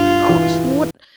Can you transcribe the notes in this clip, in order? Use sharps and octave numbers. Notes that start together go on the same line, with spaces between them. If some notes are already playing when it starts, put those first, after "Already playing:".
Already playing: G2 F4
E3